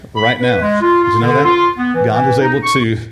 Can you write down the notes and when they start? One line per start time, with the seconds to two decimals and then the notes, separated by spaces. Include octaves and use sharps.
0.15 B5
0.41 B4
0.61 G#3
0.81 F4
1.02 F4
1.22 D3
1.45 F4
1.78 B3
1.95 E3
2.10 E3
2.40 D#4
2.63 C#6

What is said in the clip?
right now. Did you know that? God is able to